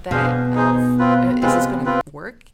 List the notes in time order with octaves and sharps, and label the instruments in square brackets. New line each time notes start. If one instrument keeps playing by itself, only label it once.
[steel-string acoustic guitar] B2 [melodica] D4 G#4 C5 F5
[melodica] D#4 G#4 C5
C4 F4 B4
[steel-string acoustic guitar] C3 [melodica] G#3 C4 F4 B4
[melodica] C4 F4 B4